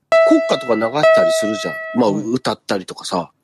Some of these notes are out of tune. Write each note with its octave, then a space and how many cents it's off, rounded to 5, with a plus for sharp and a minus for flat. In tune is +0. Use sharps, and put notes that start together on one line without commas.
E5 -10
E5 -40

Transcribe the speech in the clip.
国歌とか流したりするじゃん。まあ、はい歌ったりとかさ。